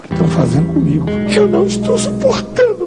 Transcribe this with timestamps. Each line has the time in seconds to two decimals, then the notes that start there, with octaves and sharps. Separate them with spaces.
0.11 A1 E2 G3
1.07 B1 G#3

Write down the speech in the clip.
que estão fazendo comigo. Eu não estou suportando